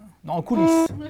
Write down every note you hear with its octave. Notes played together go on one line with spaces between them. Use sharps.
E4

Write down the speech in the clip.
non, en coulisses.